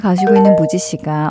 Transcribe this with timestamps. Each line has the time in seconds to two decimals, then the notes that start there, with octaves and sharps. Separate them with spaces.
0.18 F#5
0.27 A#4
0.36 A5
0.45 D#5